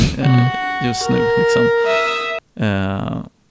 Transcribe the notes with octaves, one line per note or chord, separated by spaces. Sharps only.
F#4 F#5
A#4
E5 D#6